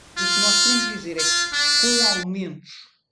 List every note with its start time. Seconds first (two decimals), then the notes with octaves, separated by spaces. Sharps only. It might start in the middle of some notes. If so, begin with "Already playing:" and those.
0.17 F4
1.19 F4
1.53 D4